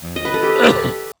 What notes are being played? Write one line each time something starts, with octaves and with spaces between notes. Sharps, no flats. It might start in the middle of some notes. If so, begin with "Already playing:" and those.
D#5
B4
A4
G4